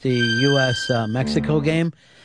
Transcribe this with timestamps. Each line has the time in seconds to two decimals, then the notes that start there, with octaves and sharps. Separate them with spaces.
0.14 G6
1.16 D2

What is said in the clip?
the us uh, mexico game